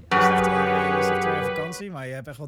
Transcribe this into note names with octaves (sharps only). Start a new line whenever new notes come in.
F#2 C#4 G4 G#4 B4 C#5 F#5